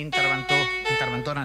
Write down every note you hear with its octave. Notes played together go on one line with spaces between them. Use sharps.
F#4
F#4
A4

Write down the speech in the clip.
interventor interventora